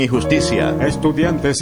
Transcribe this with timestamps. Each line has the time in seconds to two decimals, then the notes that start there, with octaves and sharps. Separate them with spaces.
0.14 D#2
0.24 C#5
0.35 F3
0.58 D#3
0.79 C2
1.01 D#3
1.22 A#1